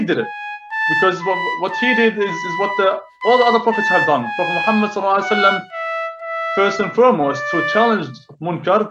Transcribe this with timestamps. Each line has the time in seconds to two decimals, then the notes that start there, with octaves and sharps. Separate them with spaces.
0.21 G#5
0.72 A5
1.22 B5
1.71 A5
2.22 B5
3.22 B5
3.72 A5
4.22 G#5
5.22 F#5
5.73 E5
6.22 E5
7.22 D5